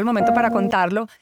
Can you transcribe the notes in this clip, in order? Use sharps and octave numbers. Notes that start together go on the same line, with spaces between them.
A#3 F5
A#3